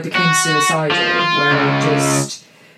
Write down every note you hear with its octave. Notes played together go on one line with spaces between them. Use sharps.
F#4
F3
F4
C#2